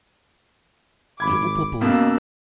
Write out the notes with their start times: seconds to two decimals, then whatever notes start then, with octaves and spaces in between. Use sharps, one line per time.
1.20 G#1 B5 D6 G#6
1.81 F2 B2 A#3 C#4 E6